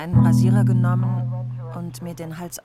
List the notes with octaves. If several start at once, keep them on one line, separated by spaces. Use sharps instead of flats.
B2 G#3 B3